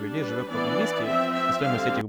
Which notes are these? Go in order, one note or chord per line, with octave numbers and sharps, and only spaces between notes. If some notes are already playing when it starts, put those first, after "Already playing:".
Already playing: G3 D4
B4
E3 B3 D4 D5
F3 C4 E5
E5
D3 G3 C4 F5